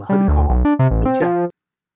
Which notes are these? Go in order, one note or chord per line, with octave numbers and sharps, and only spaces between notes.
G3
D2
B1
D4
C3
A1
C4
F3